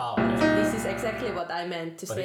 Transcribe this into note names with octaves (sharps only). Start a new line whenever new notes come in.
C2 A#2
D#4